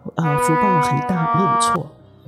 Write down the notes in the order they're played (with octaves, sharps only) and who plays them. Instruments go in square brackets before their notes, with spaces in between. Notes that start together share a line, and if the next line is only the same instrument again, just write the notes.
[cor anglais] B3
A#3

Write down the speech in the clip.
呃福报很大，没有错。”